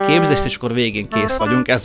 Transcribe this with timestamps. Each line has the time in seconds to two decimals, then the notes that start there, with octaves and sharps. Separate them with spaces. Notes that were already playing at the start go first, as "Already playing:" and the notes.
Already playing: G3
1.12 A3
1.29 C4
1.39 E4
1.46 D4